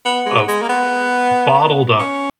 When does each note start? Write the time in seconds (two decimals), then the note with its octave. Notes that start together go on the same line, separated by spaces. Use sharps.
0.06 B3
0.26 G#3
0.48 G#3
0.62 A#3
0.69 B3
1.99 C#4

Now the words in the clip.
of bottled up